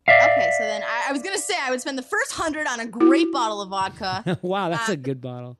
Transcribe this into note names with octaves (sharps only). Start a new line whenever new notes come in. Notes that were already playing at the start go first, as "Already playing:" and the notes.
D5 E5 F5
E4 F#4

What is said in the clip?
Okay, so then I, I was gonna say I would spend the first hundred on a great bottle of vodka. wow, that's uh, a good bottle.